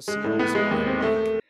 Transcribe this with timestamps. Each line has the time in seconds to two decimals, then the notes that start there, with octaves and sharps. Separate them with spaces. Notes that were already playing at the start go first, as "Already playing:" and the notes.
0.08 G#3
0.24 A2
0.39 B3
0.55 G#3
0.71 D#2
0.86 C4
1.02 A3